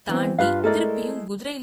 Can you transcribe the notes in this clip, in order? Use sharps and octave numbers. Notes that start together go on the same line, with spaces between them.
E3 B3 C4
G2 F4 B4 F5
G#3 A3 E4 A4 A#4 D5